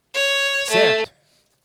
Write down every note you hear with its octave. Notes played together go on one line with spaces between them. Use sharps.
C#5
A3